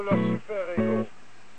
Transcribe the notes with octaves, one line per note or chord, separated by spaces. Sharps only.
B2 F#3 A3 E4 B4
A2 A3 F#4 C#5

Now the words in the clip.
leur super-ego.